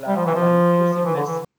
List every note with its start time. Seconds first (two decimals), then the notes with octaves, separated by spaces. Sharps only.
0.08 G3
0.16 F3
0.26 E3
0.34 F3
0.94 F3
1.05 E3
1.15 D3
1.26 E3